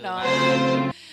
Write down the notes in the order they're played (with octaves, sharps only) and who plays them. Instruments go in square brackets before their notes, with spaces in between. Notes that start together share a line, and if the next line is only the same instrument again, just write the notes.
[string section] C#3 F#3 A3 C4 F4 C5